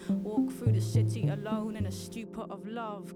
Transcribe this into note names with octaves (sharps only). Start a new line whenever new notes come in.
G3
C4
A2
A2
D3
A3
G2